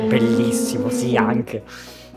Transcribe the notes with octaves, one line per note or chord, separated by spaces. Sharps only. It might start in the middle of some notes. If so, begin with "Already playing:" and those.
Already playing: A3
A#3
C4
A#3
B3
A#3
A3